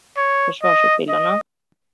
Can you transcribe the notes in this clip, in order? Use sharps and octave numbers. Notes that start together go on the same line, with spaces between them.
C#5
D#5
D#5